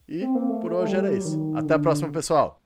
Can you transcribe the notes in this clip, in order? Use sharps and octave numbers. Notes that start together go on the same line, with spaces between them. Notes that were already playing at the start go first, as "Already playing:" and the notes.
C4
A#3
A3
A3
G3
F#3
D#3
D3